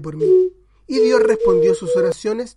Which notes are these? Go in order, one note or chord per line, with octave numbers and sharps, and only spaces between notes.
A4
F#4
A4
A#4
B4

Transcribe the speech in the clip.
por mí, y Dios respondió sus oraciones